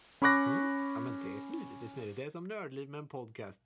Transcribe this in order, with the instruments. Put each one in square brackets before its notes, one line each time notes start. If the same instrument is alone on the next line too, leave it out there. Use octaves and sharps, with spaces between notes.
[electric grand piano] C#4 B5 C#6 D6 F#6 A#6